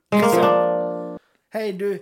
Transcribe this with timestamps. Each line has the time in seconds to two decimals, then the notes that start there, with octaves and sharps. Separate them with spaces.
0.12 G#3
0.22 A#3
0.32 F3
0.42 D4